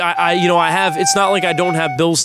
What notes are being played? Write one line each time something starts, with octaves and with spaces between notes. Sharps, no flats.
G5
A5
G5
F#5